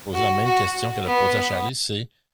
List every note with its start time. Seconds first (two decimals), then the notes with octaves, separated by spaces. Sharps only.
0.14 F#4
0.45 F#4
1.06 B3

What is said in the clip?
poser la même question qu'elle a posée à Charlie, c'est